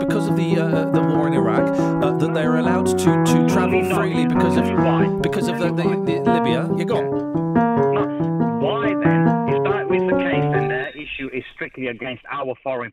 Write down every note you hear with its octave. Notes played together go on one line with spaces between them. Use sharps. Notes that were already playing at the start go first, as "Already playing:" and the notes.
Already playing: C#4
E3
E3
G3
C#4
E3
E3
G3
C#4
E3
F#4
E3
B3
F#2
F#4
E3
B3
F#2
F#4
E3
B3
F#2
A#3
E3
G3
C#3
A#3
E3
G3
C#3
A#3
E3
G3
C#3
D4
E3
A#3
C#3
D4
E3
A#3
C#3
D4
E3
A#3
C#3
G4
F#3
C#4
D3
G4